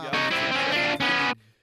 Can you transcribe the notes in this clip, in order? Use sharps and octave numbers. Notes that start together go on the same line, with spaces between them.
D#4 C#5
C4 E4
C4 C#4
D4 F4
B3 C#4